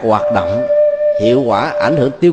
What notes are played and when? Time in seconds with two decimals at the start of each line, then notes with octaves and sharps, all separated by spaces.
0.18 D5
1.71 D5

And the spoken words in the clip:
hoạt động, hiệu quả ảnh hưởng tiêu